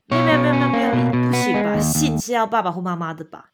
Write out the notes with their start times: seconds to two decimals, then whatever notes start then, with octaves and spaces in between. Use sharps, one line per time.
0.11 B2 C#5
0.32 B2
0.53 C#4
0.73 A#3
0.93 B2
1.13 B2
1.33 B3
1.54 G#3
1.74 D#2
1.95 D#2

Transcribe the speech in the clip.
没有没有没有没有没有不行吧？信是要爸爸或妈妈的吧？